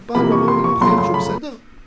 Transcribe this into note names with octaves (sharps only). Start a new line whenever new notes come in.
E2 C3 F3 A#3 B5
C#6
C6
C#6
F#2 C#3 F3 A3 C6
C6
B5